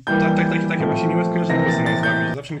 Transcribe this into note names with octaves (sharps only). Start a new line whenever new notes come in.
E3 G3 A#3 G6
A#2 F3 A3 C4
C3 E3 A#3 A#6
A6
A6
G6